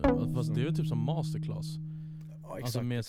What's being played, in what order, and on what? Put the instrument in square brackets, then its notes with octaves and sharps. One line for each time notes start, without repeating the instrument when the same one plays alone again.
[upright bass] D#3 [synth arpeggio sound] B3 C#4